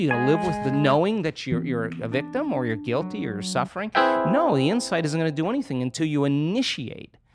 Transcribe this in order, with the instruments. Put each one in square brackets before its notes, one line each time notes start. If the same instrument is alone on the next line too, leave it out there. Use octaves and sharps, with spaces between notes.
[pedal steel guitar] G#3 G#4 G#5
[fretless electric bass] E3 B3 C4
[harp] D4
F#3
[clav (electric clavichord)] C4 E4 G#4 B4 E5 G5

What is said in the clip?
You're going to live with the knowing that you're, you're a victim or you're guilty or you're suffering? No, the insight isn't going to do anything until you initiate